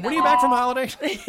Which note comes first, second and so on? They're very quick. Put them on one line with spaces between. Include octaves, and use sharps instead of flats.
C6 F#5 B5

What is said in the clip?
That When are you long. back from holiday?